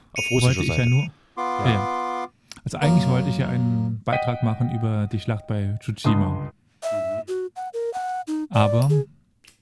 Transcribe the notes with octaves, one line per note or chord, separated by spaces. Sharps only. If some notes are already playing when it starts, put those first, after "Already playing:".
C#7 D#7 F7
B3 F4 C6 D6
F#2 A#3
D#5 F#5 G5 B6 D#7
C#2 G2 D3 C6 D#6
E5
F#4
F#5
A#4
F#5
D#4
D5
G#4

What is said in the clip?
auf russischer wollte ich Seite. ja nur. ja. Ja. ja. Also eigentlich wollte ich ja einen Beitrag machen über die Schlacht bei Tsushima. Mhm. Aber